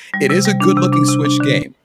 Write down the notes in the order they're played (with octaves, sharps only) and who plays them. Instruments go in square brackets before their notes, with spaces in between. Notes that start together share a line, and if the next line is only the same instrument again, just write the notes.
[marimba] G3
C3
G3
D4
C3
D4
C3
D4
D3